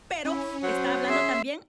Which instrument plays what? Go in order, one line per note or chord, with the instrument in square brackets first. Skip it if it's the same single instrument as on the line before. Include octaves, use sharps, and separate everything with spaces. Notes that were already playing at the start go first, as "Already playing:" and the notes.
[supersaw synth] C#4 [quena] E4
[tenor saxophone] F#3 [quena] C5
[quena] G#4 [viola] E5 C6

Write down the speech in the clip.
pero está hablando también